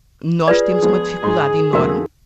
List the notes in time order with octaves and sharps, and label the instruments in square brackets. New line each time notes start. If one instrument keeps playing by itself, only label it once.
[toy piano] F4 B4 D5 [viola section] G#4
[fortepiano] F3 G#3 B3
G#2 D#4 C6
[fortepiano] F2 D3 E5 [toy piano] F#4 A#4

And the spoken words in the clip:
nós temos uma dificuldade enorme